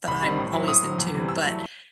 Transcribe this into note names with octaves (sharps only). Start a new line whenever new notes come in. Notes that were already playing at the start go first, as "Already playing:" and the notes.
C2 B5
C3 D#3 G3
A2
F#3 C4 E4
A2 D#6
F#3 C4
E2
C3 E3 G3 C4
G2 E6
F#3 A3 E4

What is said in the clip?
that I'm always into. But